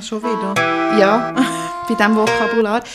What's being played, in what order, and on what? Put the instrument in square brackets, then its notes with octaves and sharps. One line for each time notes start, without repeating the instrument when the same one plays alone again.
[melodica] A3 E4
[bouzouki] E3 [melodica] G4 E5
[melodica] F4
[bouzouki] A#3 A#4